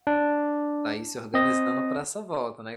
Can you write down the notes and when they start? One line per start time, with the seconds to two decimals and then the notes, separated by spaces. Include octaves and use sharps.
0.07 D4
1.34 C4 D#5